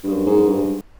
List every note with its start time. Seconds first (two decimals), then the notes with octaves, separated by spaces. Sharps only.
0.04 G2
0.26 G#2
0.49 G2